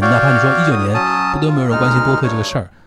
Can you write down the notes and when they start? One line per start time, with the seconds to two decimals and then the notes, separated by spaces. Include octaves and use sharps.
0.02 F#4 C#5 D5 F5 G5
0.71 A2 D#6
0.94 F#3 C#4 A5 D#6
1.48 F4
1.71 D2 G#3 D#4 F6
2.24 G2 C#5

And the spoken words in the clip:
你哪怕你说一九年不都没有人关心播客这个事儿，